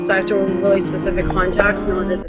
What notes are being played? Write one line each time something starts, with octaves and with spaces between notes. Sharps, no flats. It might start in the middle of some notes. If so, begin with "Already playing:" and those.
Already playing: D#3 F3 D4
G#3
C4
G2 F3
D#3 F3
D#3 G#3
F3 G3
D#3 A#3
F3 F4
D3 G3
G3 G#3
G3 A#3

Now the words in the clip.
So I have to wear really specific contacts in order to